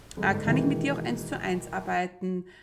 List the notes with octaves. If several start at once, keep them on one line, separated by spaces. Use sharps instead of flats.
G1 G#2
B2 D#3 E3 G#3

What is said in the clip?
Äh, kann ich mit dir auch eins zu eins arbeiten?